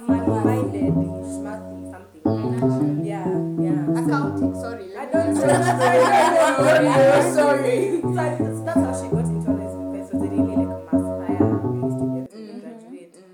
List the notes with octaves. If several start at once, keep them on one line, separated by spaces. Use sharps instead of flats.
F#2
A2
A2
G2
F#2
E2
F#2
A2
B2
C3
D3
E3
F#3
E3
E3
D3
E3
D3
G2
F#2
G2
C3
B2
C3
D3
C3
C3
B2
A2
F#2
E2
F#2
F#2
G2
F#2
F#2
F#2
G2
A2
G2
B2
C3
C3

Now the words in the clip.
money minded ish, mathy something. Mm, yeah, yeah. So- Accounting, sorry. I don't know. don't sorry. so, I- so that's how she got into all this because it was a really like mass hire uni student they graduate.